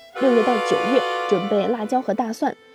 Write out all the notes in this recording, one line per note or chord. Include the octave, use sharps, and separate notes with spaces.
F4 F#4 A4 B4 D5 F5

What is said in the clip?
六月到九月准备辣椒和大蒜，